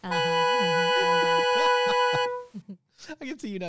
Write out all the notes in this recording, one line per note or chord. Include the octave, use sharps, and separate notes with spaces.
B4 G#5 B5 F#6